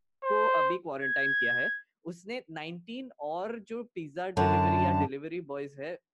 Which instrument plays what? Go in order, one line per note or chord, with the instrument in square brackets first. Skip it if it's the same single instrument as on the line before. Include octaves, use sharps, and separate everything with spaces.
[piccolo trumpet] C5
G#6
[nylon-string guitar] F#2 D3 [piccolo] A5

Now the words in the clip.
को अभी क्वारंटाइन किया है। उसने 19 और जो पिज्जा डिलीवरी या डिलीवरी बॉयज़ है